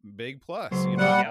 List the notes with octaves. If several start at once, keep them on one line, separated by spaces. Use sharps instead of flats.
C#2 F#3 C5
G3 F#5